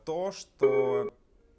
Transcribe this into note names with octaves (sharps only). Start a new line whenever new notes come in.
G#4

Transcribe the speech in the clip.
то, что